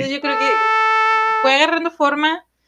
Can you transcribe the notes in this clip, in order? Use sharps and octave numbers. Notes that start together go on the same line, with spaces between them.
A4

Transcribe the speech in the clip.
Entonces, yo creo que fue agarrando forma.